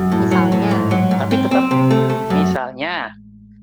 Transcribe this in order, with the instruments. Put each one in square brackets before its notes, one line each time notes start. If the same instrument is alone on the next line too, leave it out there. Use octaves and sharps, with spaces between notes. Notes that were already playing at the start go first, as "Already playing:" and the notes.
Already playing: [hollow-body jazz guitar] F#2
A2
F#3
A2
G#2
F#3
G#2
C4
C4
C3
A3
A3
F#2